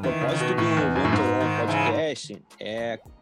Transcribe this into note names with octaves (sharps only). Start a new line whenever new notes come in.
D#3 E3
C#3
D#3
B2
A2 D#3
E2
F#2
A2
G#2
D#3
C#3 E3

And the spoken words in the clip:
O propósito do Mentoron Podcast é